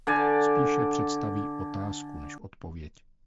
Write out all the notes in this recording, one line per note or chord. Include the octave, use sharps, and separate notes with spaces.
D3 D5 G#5